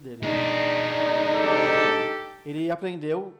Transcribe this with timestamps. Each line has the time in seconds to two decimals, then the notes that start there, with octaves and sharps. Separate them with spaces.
0.23 G#3 D4 D#4
1.33 G4 A4